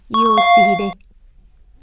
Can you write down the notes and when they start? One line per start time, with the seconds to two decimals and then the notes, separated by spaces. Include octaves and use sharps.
0.14 C#6
0.26 C#6
0.38 F5